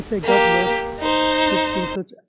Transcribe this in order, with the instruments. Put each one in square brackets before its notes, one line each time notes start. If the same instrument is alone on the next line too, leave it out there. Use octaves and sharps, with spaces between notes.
[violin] A#3 G4
D#4 C5